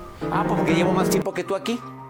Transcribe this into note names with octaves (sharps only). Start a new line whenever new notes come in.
D3 E3
D#3 F3
E3 F#3
F3 G3
E3 F#3
F#3 G#3
G#3 A#3